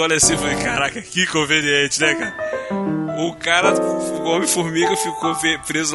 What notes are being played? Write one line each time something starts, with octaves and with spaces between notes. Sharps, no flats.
E1 F#2 A#2 D3 G3 D4 F#4 F5
E4
A6
D#5
C5
G3
D#3
E5
E3 F#3 C4 A4 C#5 D#5
A4 G5 A5
G5 C#6 D6 E6